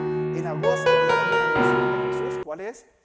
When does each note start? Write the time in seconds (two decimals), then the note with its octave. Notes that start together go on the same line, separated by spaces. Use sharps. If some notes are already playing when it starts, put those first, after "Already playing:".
Already playing: D#2 D#3 F#4
0.63 C#5
0.86 B4
1.09 A#4
1.32 A#4
1.55 C#2 B2